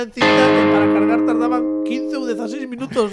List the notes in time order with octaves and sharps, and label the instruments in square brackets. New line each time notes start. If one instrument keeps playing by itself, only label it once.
[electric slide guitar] D#4 G#4 C5 A5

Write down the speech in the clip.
en cinta e eh, para cargar tardaban 15 ou 16 minutos